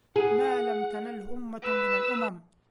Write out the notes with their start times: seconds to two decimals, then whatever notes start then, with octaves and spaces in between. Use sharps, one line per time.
0.16 G#4 F#5
1.62 B4 E6